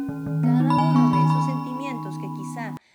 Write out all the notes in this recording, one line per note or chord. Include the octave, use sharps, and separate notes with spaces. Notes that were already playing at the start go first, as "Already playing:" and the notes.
Already playing: C#4
D#3
D#3
B3
D#4
B5
D#3 G#5
B3 C#6
D#3 B5
B5